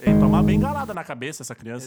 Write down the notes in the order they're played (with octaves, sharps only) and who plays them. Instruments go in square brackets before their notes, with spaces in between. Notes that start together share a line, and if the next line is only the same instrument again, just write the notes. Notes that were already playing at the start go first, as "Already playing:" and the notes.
[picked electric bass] F#1 D#3 G#3